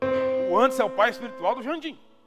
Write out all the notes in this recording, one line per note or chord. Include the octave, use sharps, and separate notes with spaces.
C4